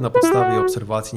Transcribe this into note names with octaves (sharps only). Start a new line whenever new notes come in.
B4
E4
G4
F#4